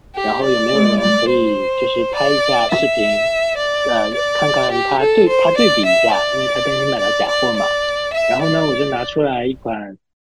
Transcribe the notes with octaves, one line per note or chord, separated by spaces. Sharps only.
G4
D5
D5
C5
D5
E5
D5
D5
G4
A4
C5
D5
E5
D5
D5
D5
D5
E5
D5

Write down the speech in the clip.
然后有没有人可以就是拍一下视频？呃，看看他对他对比一下，因为他担心买到假货嘛。然后呢，我就拿出来一款